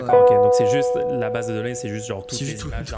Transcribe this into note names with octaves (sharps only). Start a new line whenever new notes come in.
B4 F#5